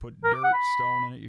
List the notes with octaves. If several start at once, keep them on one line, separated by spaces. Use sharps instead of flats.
A#4
D6
F#5
B5